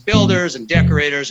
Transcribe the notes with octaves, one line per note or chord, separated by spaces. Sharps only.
A2 F3 A3 C4
E2 C3 F3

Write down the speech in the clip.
builders and decorators